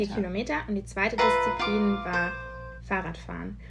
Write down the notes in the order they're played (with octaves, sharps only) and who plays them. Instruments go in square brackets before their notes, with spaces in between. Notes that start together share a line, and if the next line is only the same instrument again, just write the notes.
[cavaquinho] F4 B4 E5 A#5
F4 F5 D6
C5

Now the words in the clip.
Vier Kilometer. Und die zweite Disziplin war Fahrradfahren.